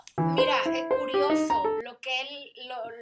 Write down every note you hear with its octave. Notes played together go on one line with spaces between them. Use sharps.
E3
C5
E4
C5
G4
D#4
A#5
A4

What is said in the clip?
mira, es curioso, lo que él, lo,